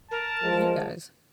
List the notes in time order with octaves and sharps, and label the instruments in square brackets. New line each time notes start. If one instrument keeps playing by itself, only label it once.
[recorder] A#4 [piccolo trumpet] A5
[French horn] F3 [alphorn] G#3